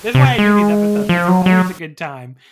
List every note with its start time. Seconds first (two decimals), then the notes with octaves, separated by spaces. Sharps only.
0.15 C3
0.38 G#3
1.09 F3
1.28 F#3
1.46 F#3